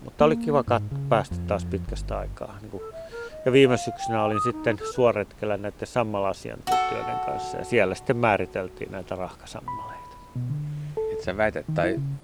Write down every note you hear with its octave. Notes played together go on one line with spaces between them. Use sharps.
A#3
G#2
C#3
F2
G1
A4
E5
A#4
D#5
F5
G5
D#6
D#4
A4
B4
F#4 A4
B5
B2
D3
A4
D#2
D#3
E4
C#3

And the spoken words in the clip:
Mutta oli kiva kat- päästä taas pitkästä aikaa. Niin kuin ja viime syksynä olin sitten suoretkellä näiden sammalasiantuntijoiden kanssa ja siellä sitten määriteltiin näitä rahkasammaleita. Et sä väität tai